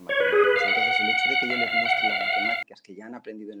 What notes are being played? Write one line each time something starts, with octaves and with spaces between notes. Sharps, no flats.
C#5
B4
G#4
B4
F5
F#5
F5
F5
F#5
F#5
F5
F5
F#5
F5